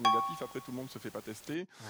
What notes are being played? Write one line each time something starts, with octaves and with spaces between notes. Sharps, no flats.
G5 C#6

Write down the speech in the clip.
négatifs. Après, tout le monde se fait pas tester.